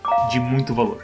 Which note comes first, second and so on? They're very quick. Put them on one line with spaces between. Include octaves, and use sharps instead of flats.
D6 A#5 F5